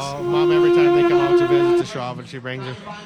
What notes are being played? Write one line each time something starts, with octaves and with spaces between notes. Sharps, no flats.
F4